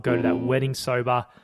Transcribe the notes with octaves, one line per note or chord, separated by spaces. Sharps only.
F2
F2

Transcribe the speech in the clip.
go to that wedding sober,